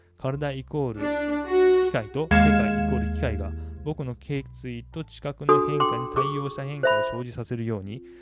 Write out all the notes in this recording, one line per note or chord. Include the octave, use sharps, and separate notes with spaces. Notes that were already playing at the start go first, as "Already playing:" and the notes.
D4
F#4
D#2 G#3 F5 G#6 C#7 E7
D4 F#4 A4 D#6
G5 C6 D6
G#4 C#6 D6
C5 E5 B5